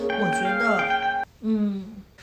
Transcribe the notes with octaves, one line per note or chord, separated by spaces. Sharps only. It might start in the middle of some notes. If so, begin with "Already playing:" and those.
Already playing: A#3 C#4 G#4 C5
G5
G5
F5
G5
G5
G5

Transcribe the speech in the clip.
我觉得，嗯，